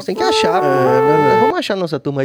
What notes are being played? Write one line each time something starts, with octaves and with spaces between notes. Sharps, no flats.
A4
F#4
A4